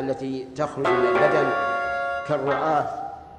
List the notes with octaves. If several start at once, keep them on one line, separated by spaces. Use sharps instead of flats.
F3 F#4 C#5 E5 F5
D2 G3 G4 D5
C#3 C4